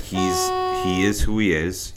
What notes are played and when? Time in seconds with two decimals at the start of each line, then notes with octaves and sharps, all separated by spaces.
0.15 F#4